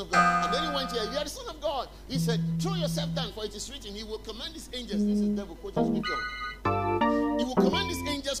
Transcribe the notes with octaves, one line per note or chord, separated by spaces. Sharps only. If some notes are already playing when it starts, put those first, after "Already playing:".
F3 B3 C4
G1 E3
G#3
E3 G#3 A#3 B3
D#6 F#6 B6 C7
G2 F4 A4 A5 D6 E6
A#3 D4 D5 A#5
F#3 G#3 B3 E4 G4
F2 B5 D7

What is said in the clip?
of God. And then he went here, if you are the son of God, he said, throw yourself down, for it is written, he will command his angels. This is devil quoting scripture. He will command his angels